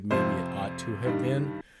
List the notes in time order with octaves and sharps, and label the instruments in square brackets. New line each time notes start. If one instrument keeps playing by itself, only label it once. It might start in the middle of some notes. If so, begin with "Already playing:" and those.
[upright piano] F2 C3 F3 C4 C5
G2 D#3 G3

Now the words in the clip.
maybe it ought to have been.